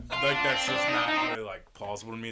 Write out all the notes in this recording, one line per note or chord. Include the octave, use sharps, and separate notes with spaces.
F4
D4
C4
D4
D#4
D#4
C4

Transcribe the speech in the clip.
like that's just not really like plausible to me.